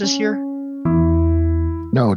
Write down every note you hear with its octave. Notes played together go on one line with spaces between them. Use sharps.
C#4
E2 E4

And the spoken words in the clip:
this year? No,